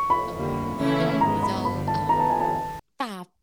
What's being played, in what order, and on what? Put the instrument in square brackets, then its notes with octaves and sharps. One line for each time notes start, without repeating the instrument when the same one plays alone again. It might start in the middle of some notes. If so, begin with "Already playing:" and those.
Already playing: [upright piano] C#6
B5
[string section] F2 D3 G3 A#3
C#3 E3 A3 C#4 E4
[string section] G#2 D#3 G#3 B3 [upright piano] A#5
[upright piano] B5
[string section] G2 D3 G3 [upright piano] B5
[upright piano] A5
[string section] D#3 G3 B3 D#4 [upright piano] A#5
[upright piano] A5
G#5
A5